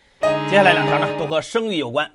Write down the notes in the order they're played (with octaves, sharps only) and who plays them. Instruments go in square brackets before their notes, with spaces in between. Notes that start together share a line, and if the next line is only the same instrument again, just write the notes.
[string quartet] D3 G#3 D#4 G#4 [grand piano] D#5
[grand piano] D#5
D5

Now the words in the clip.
接下来两条呢，都和生育有关。